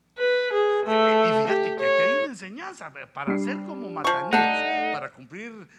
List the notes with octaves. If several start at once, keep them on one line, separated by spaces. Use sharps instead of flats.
B4
G#4
A3
G4
C#5
G3 D4 C7
F3 G#5 C#6
G3 A3 D4 D#4 F#5